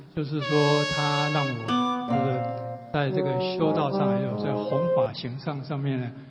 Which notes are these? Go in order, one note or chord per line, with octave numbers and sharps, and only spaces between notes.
C#5
B3 D6
A#2 C4 F5
F#3
G#2
G3
G#2
C5